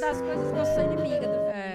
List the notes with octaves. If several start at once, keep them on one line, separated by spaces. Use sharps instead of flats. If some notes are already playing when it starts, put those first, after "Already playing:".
Already playing: B4
F2
D3 G3 C4
G2 D#5
D3 F3 G#3
E3 D#5
D5
G#3 C#4 D#5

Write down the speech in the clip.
uma das coisas que eu sou inimiga do fim, É.